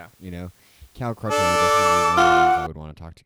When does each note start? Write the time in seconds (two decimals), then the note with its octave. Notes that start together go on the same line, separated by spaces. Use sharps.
1.31 D4 A4 D6
2.17 F4 F#5